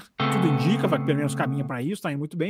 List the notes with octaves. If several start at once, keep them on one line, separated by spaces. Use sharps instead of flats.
C#3 A3 B3 C4 A4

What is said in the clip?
tudo indica, vai pelo menos caminha para isso, está indo muito bem.